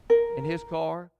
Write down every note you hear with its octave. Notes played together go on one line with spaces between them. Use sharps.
A#4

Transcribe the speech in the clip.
in his car.